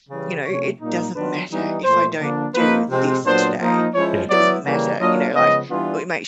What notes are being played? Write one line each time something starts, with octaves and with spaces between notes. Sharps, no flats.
C#3 E3 G3
C3 F3 A3 C#4 C#5
A#2 G3 A#3 D#4
D#3 F#3 B3 D4 F4 B4
E3 G3 B3 D#4
A#2 F3 A3 C5
D3 F3 A#3 D4
F3 A#3 D#4 B4
C3 F3 G#3 C4
A#2 F#3 B3 D4 C5
F3 A#3 D#4
F3 G#3 C#4 E4 C#5
F#3 B3 E4 D5
C#3 E3 G3 A#3
F#3 A#3 D4 F4 D#5
C#3 F3 G#3 B3 D#5
E3 G3 B3 D4 F4